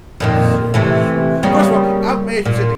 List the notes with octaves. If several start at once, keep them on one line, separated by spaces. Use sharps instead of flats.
F2 A#2 D#3
C3 E3 A3
C#3 G3 A#3
A#2